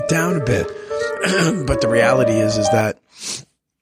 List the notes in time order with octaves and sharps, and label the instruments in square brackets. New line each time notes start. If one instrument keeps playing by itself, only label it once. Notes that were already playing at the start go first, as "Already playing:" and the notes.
Already playing: [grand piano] D5 D#5
[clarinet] A4
G#4
G4
A4
G#4
[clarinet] A4 [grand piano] D5
[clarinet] A#4
A4
G4
F#4
[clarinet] E4 [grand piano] C#5
[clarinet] D4
[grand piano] C#5
[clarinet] C#4 [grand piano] D5
[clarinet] G3 [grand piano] C#5
[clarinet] G3 [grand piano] D#5
[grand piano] D5
D#5
D#5
G5